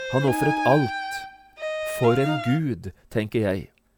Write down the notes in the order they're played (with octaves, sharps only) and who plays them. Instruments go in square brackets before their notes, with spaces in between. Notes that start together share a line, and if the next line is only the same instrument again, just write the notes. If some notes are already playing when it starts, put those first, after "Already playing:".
Already playing: [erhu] C5
[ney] C#4
[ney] D#4 [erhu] G#5
[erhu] G5
D#5
[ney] F4 [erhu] F5
[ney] D#4